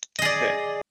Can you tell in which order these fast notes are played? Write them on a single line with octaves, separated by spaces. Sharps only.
D#5 G#4 D5